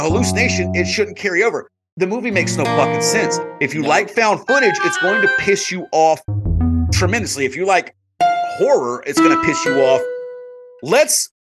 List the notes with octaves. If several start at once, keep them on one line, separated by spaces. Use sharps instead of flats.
F#2
A#2 F#3
E3 A#3 D4
F3 D#4 A#4
G5
G#5
G4
F#4
C5
G5
G#2
G1 E2
B3
G#2
G2
F5
E4
B4